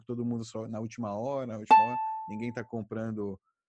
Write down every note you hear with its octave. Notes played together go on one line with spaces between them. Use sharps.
A5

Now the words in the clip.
que todo mundo só na última hora, na última hora, ninguém está comprando